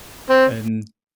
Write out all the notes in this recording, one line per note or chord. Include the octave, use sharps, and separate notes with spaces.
C4